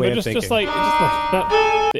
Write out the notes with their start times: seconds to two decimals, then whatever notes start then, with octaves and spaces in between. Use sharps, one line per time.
0.61 D4 D#4
1.49 A4 G#5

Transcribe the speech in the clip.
But just, just like, just like that.